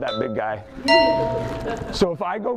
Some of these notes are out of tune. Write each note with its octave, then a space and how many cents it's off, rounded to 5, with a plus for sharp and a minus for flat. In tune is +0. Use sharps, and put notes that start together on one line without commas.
C#5 -45 E6 +0
E5 +0 A#5 +0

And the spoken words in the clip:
that big guy. so if I go